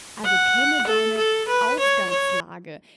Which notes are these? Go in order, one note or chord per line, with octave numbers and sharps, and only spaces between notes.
F#5
A4
A4
B4
C#5
C#5